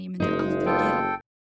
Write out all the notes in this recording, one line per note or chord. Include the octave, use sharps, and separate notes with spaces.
F#1 G#3 D#4
B3 F4 A4 G5